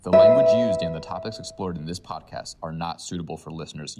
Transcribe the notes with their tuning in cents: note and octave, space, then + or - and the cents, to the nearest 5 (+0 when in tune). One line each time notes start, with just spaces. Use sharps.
B4 +0 E5 -20